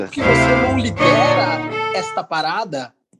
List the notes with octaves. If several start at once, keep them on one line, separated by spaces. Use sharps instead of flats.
D2 C3 E4 C5 F5
G2
A#2 D3 D4 D#4 C#5 D#5
D#4
A4